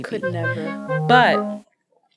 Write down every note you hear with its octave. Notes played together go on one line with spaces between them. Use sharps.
A#2 C5
C5
G#3 C#4
C#5
D#3 C5
A#4
G#3 C4
G#4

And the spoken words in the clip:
I could never. But